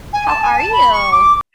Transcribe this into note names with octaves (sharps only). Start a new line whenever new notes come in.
G#5
A5
G#5
A5
B5
C#6
D6